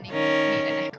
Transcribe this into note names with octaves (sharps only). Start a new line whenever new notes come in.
D#3 C#4 A#4